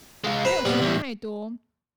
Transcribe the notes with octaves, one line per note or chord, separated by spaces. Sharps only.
G#3 F4
B4 C5 A#5
A#2 G3 B3
E2 A2